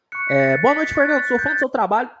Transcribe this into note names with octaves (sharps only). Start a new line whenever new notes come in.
C#6 F#6 C#7
B6
A6
B6
C#6 F#6 A6
G6
A6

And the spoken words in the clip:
É, boa noite, Fernando. Sou fã do seu trabalho.